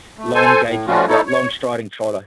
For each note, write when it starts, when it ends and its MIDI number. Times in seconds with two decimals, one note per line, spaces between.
0.18 0.33 57
0.34 0.61 69
0.34 0.61 72
0.34 0.61 80
0.66 0.86 45
0.87 1.06 53
0.87 1.06 55
0.87 1.06 57
0.87 1.06 61
0.87 1.06 65
0.87 1.06 66
1.08 1.21 63
1.08 1.21 64
1.08 1.21 69
1.08 1.21 73
1.27 1.49 73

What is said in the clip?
Long gated, like long striding trotter.